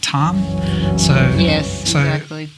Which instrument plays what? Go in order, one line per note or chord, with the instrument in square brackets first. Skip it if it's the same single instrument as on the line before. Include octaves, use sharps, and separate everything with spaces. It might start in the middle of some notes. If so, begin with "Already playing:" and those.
[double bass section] F#1 C2 G2 E3 F#3 C#4